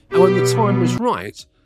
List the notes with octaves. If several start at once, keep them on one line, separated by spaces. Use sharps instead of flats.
B2 F#3 B3 G4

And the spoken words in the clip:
And when the time was right,